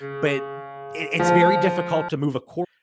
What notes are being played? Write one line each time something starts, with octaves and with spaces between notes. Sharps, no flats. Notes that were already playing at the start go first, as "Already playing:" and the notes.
Already playing: C#3
F3